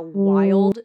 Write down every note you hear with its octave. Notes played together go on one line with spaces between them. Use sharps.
G3